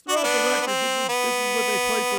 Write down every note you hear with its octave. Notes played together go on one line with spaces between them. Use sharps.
F#4
E4
B3 D4
B3
C4
B3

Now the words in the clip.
Throughout the records, this is this is what they play for.